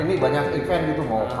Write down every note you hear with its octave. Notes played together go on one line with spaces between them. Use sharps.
A4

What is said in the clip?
ini banyak event gitu mau Ah.